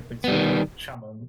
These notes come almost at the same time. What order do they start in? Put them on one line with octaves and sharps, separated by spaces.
B3 G3 D#3